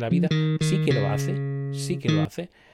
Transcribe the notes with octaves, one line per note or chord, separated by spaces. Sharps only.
F3
D#3
D#3
C#3
D#3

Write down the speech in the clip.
la vida sí que lo hace, sí que lo hace.